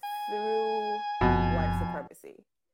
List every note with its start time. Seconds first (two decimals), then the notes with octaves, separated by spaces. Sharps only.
0.04 G#5
1.21 F#1 F2 B2